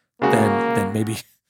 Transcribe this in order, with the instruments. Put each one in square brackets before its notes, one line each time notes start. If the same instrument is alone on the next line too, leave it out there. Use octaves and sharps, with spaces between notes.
[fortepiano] C#3 G#3 F#4 [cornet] A#3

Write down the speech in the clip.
than than maybe